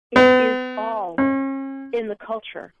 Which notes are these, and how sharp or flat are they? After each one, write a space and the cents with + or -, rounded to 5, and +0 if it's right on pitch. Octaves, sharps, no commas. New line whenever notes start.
B3 +45
C#4 -40